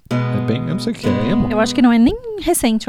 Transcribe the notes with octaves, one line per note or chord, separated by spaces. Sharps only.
B2 G#3 B3
B2 G#3 B3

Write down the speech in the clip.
É bem. Eu não sei o que é. É emo? Eu acho que não é nem recente.